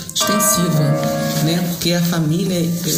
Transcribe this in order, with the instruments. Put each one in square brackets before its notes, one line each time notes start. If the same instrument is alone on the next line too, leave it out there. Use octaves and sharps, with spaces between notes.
[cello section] A3 [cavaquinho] D#4 D6 [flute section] E5
[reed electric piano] D#3 B3 [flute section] C#5 F5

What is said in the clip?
extensiva, né? Porque a família,